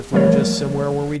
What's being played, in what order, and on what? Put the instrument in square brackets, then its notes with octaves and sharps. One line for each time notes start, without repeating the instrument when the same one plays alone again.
[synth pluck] E3 F3 G3 A3 A#4 C#5